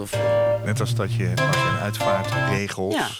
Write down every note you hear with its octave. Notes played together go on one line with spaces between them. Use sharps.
A2 G3 A#3
C3
A#2
A2
A#2
D3 C4 E4
C3 C4 E4
A2
D4 F4
D4
C3 C4 E4